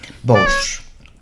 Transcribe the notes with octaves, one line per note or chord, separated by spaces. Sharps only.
D5
C#5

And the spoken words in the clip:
Boos.